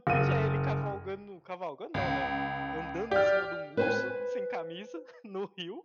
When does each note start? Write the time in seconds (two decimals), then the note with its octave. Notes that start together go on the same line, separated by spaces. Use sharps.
0.07 F#1 D#7
1.94 C#2
3.11 G4 D5 F6
3.77 B4 C5 G#5